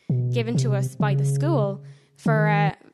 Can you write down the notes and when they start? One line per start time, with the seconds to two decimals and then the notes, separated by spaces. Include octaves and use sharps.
0.10 B2
0.55 C3
1.00 C#3
2.26 D3
2.37 D#3